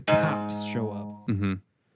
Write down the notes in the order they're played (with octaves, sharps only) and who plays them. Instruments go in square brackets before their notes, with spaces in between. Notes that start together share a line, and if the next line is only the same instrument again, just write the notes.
[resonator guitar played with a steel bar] G#2